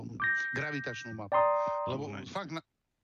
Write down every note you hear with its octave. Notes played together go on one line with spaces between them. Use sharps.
D6 G6 A#6
D5 G5 A#5 C6 D#6